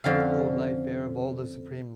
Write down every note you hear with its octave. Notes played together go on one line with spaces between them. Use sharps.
F2 D3 C#4 F5